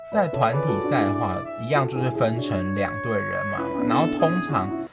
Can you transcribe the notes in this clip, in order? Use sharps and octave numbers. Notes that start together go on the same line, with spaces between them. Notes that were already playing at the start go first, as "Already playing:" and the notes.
Already playing: E5
B4 D5
A4 C#5
G#4 B4 D5
F#4 A4
D4 F#4
E4 G#4
D5
E5
F#4 A4
E4 G#4
E4 G#4
D4 F#4 C#5
C#4 E4 B4
C#4
B3 D4
E4 A4
B3 D4
C#4 E4 G#4
C#4 E4 F#4
E4